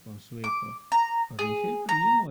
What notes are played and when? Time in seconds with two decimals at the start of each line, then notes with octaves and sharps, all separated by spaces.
0.44 D6
0.92 A#5
1.39 G#4
1.89 A#5